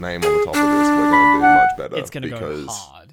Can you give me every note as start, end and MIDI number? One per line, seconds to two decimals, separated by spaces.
0.22 0.43 68
0.53 1.55 62
1.13 1.34 83
1.42 1.70 78